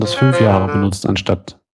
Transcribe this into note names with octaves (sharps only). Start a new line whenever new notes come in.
F3
C#4
F3
A#2
D3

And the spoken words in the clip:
das fünf Jahre benutzt, anstatt